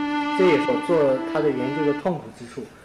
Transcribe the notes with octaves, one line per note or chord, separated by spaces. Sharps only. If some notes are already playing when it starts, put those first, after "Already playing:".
Already playing: D4
E4
D4